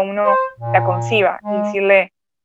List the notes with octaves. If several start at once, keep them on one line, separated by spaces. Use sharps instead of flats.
C5
A#2
G#3